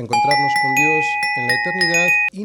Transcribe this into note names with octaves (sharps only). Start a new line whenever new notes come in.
G#5
B6
B6
D#7
B6
A#6
A#6
D#7
D#7